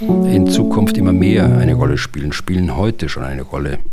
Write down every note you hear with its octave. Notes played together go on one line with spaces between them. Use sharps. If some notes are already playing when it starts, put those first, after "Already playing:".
Already playing: A3
F#3
C#4
A3
A3
C#4
F#3
B2